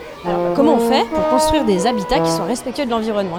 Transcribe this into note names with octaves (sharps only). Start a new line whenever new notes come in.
F3
A#3
D#4
B4
E3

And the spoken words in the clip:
Alors bah, comment on fait pour construire des habitats qui soient respectueux de l'environnement?